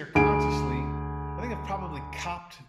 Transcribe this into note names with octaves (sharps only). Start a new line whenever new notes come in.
D2 G#4 D7